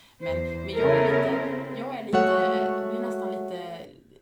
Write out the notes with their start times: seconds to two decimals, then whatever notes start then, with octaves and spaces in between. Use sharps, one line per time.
0.22 E2 C5
0.75 C#3 B3 E4 A4 A#4
1.31 C4
2.13 G#3 A3 F#4 C#5 F#5